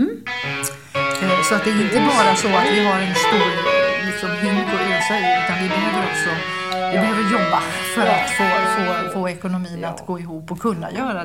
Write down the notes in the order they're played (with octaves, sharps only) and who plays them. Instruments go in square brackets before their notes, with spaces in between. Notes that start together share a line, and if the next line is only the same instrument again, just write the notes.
[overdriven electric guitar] B3
C#3
[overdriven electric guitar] C#3 [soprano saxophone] C#5
[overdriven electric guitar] D#3 [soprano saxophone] C#5
[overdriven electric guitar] E3
D#3
[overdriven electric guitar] C#3 [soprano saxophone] A4
[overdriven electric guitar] D#3 [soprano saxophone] B4
[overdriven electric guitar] E3 [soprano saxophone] A4
[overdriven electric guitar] D#3
G#3
A3
[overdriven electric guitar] B3 [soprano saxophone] A4
[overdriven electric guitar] B3 [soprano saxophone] G#4
[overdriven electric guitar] D#3
[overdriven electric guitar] E3 [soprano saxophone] B4
[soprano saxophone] A4
[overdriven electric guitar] F#3 [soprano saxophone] G#4
[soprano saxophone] B4
B4
[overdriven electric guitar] G#3 [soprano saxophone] C#5
[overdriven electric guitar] G#3
[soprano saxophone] B4
F#4
[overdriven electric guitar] A3 [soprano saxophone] E4
[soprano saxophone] F#4
[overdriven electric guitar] B3
[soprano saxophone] E5
[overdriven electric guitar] B3 [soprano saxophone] A5
[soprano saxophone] G#5
F#5
[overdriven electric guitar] A3
G#3
[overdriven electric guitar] E3 [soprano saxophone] D#4
[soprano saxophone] E4
F#4
[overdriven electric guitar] D#3 [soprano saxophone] G#4
[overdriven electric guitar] G#3
F#3
[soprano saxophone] F#5
F#5
E5
[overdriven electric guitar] E3
[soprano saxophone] C#5
D#5
[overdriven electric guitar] F#3
[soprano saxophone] G#5
[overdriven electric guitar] A3 [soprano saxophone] F#5
[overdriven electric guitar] B3
C#4
B3
[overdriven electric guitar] A3 [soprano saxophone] A5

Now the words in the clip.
Eh, så att det är inte det är bara så att vi har en stor liksom, hink att ösa ur utan vi behöver också vi ja. behöver jobba för ja, att få, för få, få, få ekonomin ja. att gå ihop och kunna göra